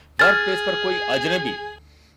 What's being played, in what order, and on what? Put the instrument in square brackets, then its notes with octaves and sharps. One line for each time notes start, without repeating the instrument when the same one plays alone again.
[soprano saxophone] G#4 [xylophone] F6 A6